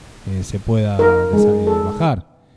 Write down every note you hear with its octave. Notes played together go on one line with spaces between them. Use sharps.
A#4
G#3
A4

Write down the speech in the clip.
eh, se pueda eh, bajar.